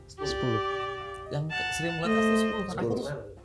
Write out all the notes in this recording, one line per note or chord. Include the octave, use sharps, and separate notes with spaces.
G4 D5
F#5 A5
A3 C5 D#5